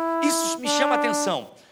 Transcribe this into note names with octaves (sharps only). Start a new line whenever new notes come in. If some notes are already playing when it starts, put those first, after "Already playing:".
Already playing: E4
D4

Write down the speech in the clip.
Isso me chama atenção,